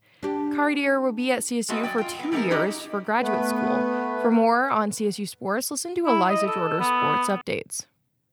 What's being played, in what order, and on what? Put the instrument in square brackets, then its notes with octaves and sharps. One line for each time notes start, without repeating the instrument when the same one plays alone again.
[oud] D4 G4
[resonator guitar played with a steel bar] G#3 A3 B3 F#4 D#5
F#3 D5 G5
F4 G5
B3 D#4
E3 G3 B3 D#4 G#4 A#4
D#4 E4 F#4 G4 D#5
[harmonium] A3 B3 B4
[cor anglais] E4
D#5
A4
B3